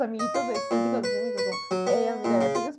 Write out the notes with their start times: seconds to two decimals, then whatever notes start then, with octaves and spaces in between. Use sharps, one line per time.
0.19 D#5
0.35 F4
0.55 C#5
0.71 A#2
1.04 B4
1.38 B4
1.52 C#6
1.71 F#3
1.87 B3
2.25 A#2
2.41 C#3
2.55 F4